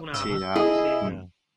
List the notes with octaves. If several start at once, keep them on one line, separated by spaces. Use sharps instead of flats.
E6
E4 G#4 D#5